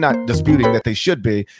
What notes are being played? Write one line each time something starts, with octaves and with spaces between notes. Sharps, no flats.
A#3 C5
F2 D#3
C#2 G#2 C4 C#4
G4 A4 B4 C#5 G5 B5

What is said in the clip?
not disputing that they should be.